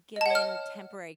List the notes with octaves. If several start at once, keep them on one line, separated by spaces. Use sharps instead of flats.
C#5 D#5 F#5 A5 F6